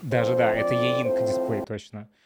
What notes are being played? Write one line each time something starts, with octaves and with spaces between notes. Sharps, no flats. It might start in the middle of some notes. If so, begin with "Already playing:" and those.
F2 D3 F3 C4 C5
D5
A2 F3 C4 C5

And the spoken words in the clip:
Даже, да, это e-ink дисплей точно.